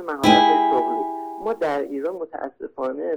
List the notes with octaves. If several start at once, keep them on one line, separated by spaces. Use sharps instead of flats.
E4 G4 G#4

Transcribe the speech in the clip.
مهارت های شغلی. ما در ایران متاسفانه